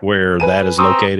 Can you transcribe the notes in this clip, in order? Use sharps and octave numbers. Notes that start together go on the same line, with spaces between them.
B4 G#5 D#7
C4 A#5 C#6 D#6 E6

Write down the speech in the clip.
yeah. where that is located?